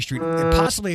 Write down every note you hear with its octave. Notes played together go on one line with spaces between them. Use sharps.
E3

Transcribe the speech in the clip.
Street, uh, possibly